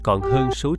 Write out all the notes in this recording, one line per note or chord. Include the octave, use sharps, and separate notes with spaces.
G4